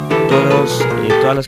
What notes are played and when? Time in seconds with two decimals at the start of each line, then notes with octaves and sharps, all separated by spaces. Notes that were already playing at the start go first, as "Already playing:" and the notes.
Already playing: D2
0.11 E3 G4 A4
0.31 D2 G#4 A#4
0.50 A#2 A4 B4
0.70 B1
0.80 G#4 A#4
0.90 A#2
1.10 A#2 G4 A4